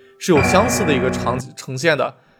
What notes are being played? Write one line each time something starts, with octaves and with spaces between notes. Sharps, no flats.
F#1 B1 D7